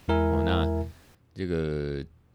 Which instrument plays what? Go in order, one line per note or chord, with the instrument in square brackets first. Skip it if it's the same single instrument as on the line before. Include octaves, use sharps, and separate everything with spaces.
[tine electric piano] E2 G#3 E4 A#4 E5 G#5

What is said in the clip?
哦，那这个